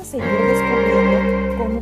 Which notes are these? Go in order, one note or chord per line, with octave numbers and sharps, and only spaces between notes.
G3 C#4 A#4 C5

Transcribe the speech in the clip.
a seguir descubriendo cómo